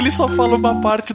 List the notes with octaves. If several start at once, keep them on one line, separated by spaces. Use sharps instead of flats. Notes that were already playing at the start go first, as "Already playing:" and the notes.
Already playing: F2
G3
F4
A3
D2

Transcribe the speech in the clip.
ele só fala uma parte